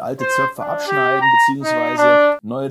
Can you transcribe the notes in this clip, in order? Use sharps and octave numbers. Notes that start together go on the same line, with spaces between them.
C5
D4
G4
A#5
D#4
D4